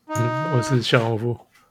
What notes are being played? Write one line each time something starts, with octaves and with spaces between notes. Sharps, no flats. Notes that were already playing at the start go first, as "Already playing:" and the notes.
D#4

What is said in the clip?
嗯，我是小人物。